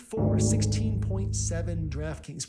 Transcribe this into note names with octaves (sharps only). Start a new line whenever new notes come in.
G#1 D2 G#2